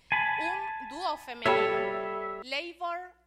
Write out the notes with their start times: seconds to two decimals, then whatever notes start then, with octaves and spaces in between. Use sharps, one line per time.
0.12 G#5 A5 B5
1.46 G3 A4 C#5 E5